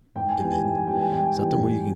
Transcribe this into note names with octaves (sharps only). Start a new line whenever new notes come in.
G#2 G5
G#5
E3 G3 B3 G5
G#5
G#2 G5
G#5
E3 G3 B3 G5
G#5
G#2 G5
G#5
E3 G3 B3 G5
G#2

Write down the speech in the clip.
event. Something where you can